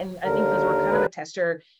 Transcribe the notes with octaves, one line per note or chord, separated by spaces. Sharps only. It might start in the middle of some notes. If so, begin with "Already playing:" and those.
D#2 D3 A#4
B4